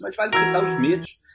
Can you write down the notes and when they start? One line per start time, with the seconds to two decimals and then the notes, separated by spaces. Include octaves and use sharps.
0.33 E3 F#4 A#4 A#5 E6 G#6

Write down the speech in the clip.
Mas vale citar os medos